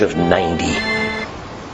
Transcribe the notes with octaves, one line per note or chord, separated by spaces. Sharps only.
G4
A3 A6 C7